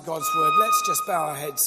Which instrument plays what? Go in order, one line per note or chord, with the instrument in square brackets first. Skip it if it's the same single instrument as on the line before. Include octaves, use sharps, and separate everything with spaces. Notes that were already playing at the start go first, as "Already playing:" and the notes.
[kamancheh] D#6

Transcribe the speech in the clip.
God's Word, let's just bow our heads